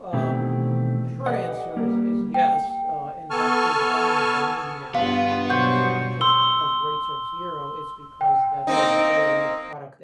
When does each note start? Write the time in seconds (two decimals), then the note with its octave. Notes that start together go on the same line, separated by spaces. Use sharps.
0.13 B2 D#3 E3 A3 C4 G4
1.26 G4 A4 B4 D5 D#5 F#5
1.76 G3 A#3 A#4
2.34 G5
3.30 B3 A4 G#5 A5 C#6 F6
4.95 G2 B3 F4 F5
5.50 B2 F#3 G3 C5 F#5 C#6 G6
6.21 C6 E6 G7
8.21 G5
8.67 A#3 C4 D#4